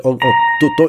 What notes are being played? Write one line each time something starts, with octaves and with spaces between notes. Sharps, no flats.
A#5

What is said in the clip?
o, o, to, to